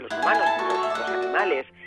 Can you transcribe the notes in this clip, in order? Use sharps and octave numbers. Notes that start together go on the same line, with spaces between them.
E4 F#5
G#5
E4
G#5
A4 A5
F#4 C#6
A4 C#6
E5
D5 F#5
F#4
F#4
A4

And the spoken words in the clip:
los humanos, sino los, los animales,